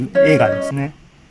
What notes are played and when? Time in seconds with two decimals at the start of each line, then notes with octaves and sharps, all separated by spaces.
0.15 C#4 C#5
0.39 D#5
0.52 C#4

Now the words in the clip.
映画ですね。